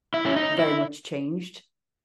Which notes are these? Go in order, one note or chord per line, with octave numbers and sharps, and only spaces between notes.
E4
C#4
D#4
E4